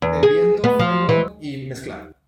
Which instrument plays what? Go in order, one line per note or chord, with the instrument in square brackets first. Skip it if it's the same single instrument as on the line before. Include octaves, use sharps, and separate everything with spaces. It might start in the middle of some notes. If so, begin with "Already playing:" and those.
[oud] E2
G#4
B3
F3
E3